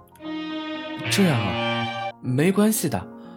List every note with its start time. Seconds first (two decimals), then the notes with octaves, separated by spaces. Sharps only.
0.23 D#4
1.07 A#2
1.53 D5 G5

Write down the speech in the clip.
这样啊，没关系的，